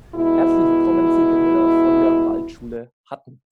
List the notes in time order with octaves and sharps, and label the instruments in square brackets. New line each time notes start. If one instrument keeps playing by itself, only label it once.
[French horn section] B2 G#3 E4